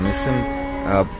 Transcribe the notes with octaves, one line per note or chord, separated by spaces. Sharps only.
C#4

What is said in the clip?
mislim, uh,